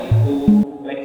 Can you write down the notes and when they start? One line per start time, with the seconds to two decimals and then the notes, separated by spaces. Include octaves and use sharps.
0.11 A2
0.48 G#3